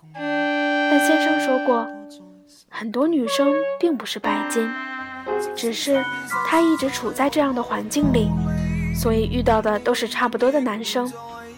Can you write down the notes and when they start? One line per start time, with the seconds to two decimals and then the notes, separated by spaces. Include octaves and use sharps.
0.17 D4 G5
3.26 C#5
4.24 C4 D4 A#5 B5
5.26 F#4 G#4 C5
5.94 F#5 B5 F#6 C#7 G7
6.30 B5 C6 D6 F6 B6
8.03 E1 E3 G#3